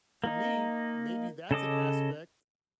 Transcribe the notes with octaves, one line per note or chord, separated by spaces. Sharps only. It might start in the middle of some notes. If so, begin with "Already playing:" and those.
A#3 D#4
C#3 A4 D#5 D6